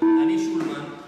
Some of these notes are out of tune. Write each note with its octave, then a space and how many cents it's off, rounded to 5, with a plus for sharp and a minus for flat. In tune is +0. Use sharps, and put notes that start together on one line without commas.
E4 -25